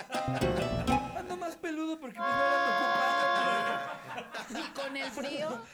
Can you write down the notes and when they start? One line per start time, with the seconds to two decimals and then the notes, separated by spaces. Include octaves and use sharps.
0.14 C4 D#5 F5
0.28 C3
0.41 C2 A#2 D#3 F3 A3 F#4
0.58 B2 F#3 D5 E5
0.71 E1 A#1
0.87 D#1 C2 B3 C4 F#5 G#5
2.18 C#5 F5 C6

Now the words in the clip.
Ando más peludo porque pues no lo ando ocupando, pero... Y con el frío.